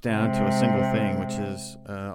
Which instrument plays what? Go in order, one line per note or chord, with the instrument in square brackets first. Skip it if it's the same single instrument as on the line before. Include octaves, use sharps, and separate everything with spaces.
[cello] C3 G#3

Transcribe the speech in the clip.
down to a single thing, which is uh,